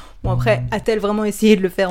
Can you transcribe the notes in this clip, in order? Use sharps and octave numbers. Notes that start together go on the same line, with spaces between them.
B2
C2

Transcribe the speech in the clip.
Bon après a-t-elle vraiment essayé de le faire?